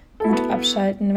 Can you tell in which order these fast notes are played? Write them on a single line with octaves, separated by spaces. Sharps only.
A4 E4 F#4 B3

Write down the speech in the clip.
gut abschalten?